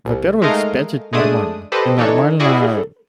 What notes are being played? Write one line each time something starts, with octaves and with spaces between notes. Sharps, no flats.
C2
G#3 A3 D#4 A#4 D#5 F5
G#3 A3 D4 D#6
G4 A4 B4 C5 D#5
E3 D4 D#4 A4 C#5
E4 F#4 G#4 D5 D#5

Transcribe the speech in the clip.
Во-первых, спятить нормально. И нормально